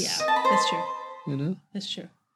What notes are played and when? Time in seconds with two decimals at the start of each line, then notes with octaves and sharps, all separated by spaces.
0.20 D#5
0.28 A5
0.36 B5
0.45 C5
0.53 C6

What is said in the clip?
Yeah, that's true. You know, that's true.